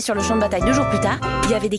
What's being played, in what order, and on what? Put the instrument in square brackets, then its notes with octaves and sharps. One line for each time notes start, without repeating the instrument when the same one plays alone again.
[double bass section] E2 F#3 [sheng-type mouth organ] A5 [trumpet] D6
[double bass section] F2 A2 [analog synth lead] C3 [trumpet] D5 [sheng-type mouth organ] E5 D6
[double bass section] F1 [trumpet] C4 [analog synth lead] C6 [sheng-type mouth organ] E6 F6